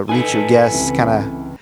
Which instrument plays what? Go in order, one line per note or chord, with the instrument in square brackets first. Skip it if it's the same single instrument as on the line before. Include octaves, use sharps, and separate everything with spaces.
[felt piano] D#4 F4 [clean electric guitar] A4 B4 G#5
[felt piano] C#2 C3 E3